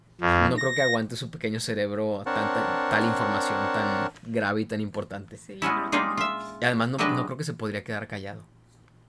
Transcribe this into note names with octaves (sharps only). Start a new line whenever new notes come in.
F2
A#6
C4 D4 A#4 C#5 F#5 A5
G#3 B3 C#4 E4
G3 G#3 A#3 D#4 F4 G#4
F4 E5
C3 F#3 G#3 D4 B4 D#5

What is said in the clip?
No creo que aguante su pequeño cerebro tanta, tal información tan grave y tan importante. Sí, yo creo que no. Y además no, no creo que se podría quedar callado.